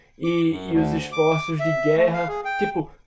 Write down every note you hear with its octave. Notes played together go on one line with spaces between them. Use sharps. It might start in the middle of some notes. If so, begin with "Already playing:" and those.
D6
F#2
D2
D6
E5
A3
F5
G#4
G5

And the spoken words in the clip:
e, e os esforços de guerra. Tipo,